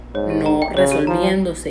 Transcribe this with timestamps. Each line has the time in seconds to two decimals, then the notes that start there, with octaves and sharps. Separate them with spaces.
0.15 G#2 C#5
0.30 G4
0.46 A#5
0.62 G5
0.77 C#3 C#5
0.92 G4
1.07 F3 A#5
1.24 G5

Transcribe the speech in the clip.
no resolviéndose.